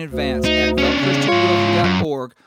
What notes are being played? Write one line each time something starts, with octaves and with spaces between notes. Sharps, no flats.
D2
D#4
C#4 D4
C#3
G#2 F4 C#5
F#2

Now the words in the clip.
advance at thechristianworldview.org